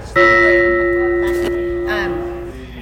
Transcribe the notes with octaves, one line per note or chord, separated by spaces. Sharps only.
F4 C#5 E6 A#6 B6